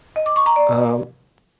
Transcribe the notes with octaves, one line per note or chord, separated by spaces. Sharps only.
D#5
D6
C#6
A#5
D5